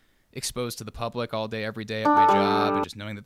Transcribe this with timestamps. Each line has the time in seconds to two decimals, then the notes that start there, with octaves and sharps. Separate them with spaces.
2.05 D4
2.17 A4
2.29 G3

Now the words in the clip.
exposed to the public all day, every day at my job, and just knowing that